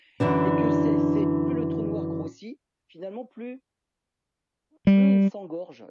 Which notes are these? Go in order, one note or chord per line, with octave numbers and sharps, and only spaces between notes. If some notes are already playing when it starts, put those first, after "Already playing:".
F#2 D3 E3 D4
G3